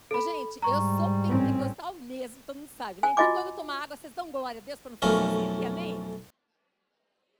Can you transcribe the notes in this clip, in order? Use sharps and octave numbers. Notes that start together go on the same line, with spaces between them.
A4 B5
G#2 G3 A#5 C#6
A1 C4 C#4
G#5
F4 F#4 D#5 G#5 D6
B1 F2 A3 C#4 A#4 F5